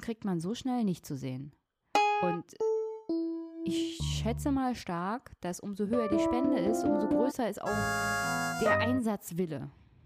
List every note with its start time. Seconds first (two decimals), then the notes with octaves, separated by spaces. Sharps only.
1.95 G#4
2.60 A4
3.09 E4
4.00 D2
5.93 D5
6.12 E4
6.44 C4
6.67 F4
6.85 D4
7.11 D4
7.66 A1 G#3 G#4 C#5 F5
8.20 E3 B3
8.66 G2 D#5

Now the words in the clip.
kriegt man so schnell nicht zu sehen. Und ich schätze mal stark, dass umso höher die Spende ist, umso größer ist auch der Einsatzwille